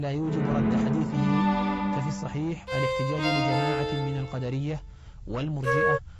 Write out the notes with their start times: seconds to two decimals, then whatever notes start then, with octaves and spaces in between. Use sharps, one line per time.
0.23 C3 E3 F#3 G#3 A3 B3
1.09 G3 B3 D4
2.68 C5
3.18 D#4 F5
3.49 A4
5.65 A#4 C#5